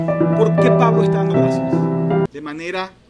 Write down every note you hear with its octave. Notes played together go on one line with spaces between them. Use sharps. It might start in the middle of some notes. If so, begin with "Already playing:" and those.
Already playing: E3 E5
D5
E3
E5
G3 D5
E5
D5
G3
C3 E5
E3
G3 F5